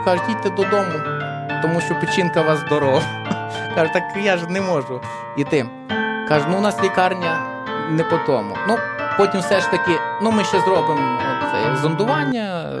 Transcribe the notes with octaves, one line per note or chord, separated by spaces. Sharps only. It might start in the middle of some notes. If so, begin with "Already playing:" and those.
Already playing: A2 A#4
C4 D5
G3 E5
E5
D3
F5
D3 A5
A5
D4
A5
E3 G5
A5
A2
G5
D4 F5
G5
A#3
A5
A3
A#2
A#2
C4
A3 G5
A#2 F5
A#2 D5
C4 C5
A3 A4
A4
A#2 A#4
A#2 C5
D5
D4 E5
E5
F5
A3 D5
C5
A#4
C5
A#2 A#4
A#2 A4
A#4
C4 A#4
E4
G3 E4
D4
D3 E4
D3 G4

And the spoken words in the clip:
кажуть, їдьте додому, тому що печінка у вас здорова. Кажу, так я ж не можу йти. Кажу, ну у нас лікарня не по тому. Ну, потім все ж таки, ну ми ще зробимо оце зондування